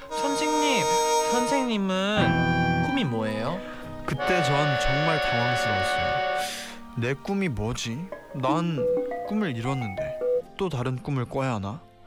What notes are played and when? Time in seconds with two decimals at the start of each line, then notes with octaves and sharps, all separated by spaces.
0.11 D#4 A#4
2.17 F2 B2 E3 G5
4.20 C#5 D5 F#5
8.12 D5
8.31 C#5
8.48 D#4
8.78 B4
8.97 C#4
9.11 F5
9.25 D5
9.65 F#5
9.81 G5
9.98 D#5
10.21 B4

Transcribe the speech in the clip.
선생님 선생님은 꿈이 뭐예요? 그때 전 정말 당황스러웠어요. 내 꿈이 뭐지? 난 꿈을 이뤘는데 또 다른 꿈을 꿔야 하나?